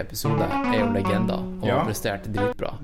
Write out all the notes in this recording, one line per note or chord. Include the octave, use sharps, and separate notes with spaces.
D3
E3
C#4
B3
A#3
F#3
B3